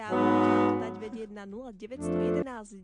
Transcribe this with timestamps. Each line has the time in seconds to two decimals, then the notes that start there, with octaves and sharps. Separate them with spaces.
0.09 G#2 F#3 B3
1.95 F2 F3 A3 D4